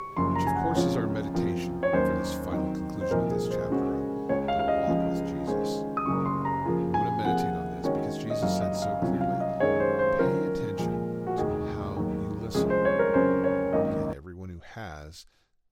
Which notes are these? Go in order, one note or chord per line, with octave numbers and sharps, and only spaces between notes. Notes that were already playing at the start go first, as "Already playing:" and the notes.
Already playing: C#6
F#1 F#2 F3 C6
A#5
G#5
F#5
C#2 C#3 F3 C4 F4 C#5
F#2 F3 C4 F4
C#5
D#2 D#3 F#3 C#4 C5
D#3 F#3 C4 D#4
C5
C2 A#2 F3 A#3 D#4 A#4
G#4
C5
C#3 G#3 C#4 F#4
C#2 C#3 G#3 C#5
F5
F5
D#5
C#2 C#3 F3 G#3
D#3 G#3 C#4 G#4 C5
D#6
F#1 F#2 C#3 F#3 C#6
C6
A#5
C#3 F3 A#3 F4 G#4
G#5
C3 F3 A#3 F4 G#4 F#5
D#3 G#3 C#4 F#4 C#5
D#5
F#1 F#2 C#3 F#3 F5
D#5
F5
C2 C3 F#3 C#4 F4
F5
D#5
F#2 D#3 G#3 D#4 G#4 C#5
C5
C5
D#3 F#3 C#4 F4 A#4 C5
A#2 F3 G#3
F#4
F1 D#2 D#3 A#3 G#4
D#2 D#3 F#3
C2 C3 F3 G#3 C#4 G#4
C5
C#5
A#4
F2 C#3 F#3 C#4 G#4 C5
C#5
G#1 F#2 D#3 A#3 D#5